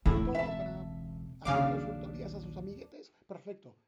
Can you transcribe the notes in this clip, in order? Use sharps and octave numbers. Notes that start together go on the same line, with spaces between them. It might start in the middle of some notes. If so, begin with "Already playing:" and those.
E1 C#2 A2 C4 E4
E5 A5
A#1 D#2 C#3 F#3 D4 F5 D6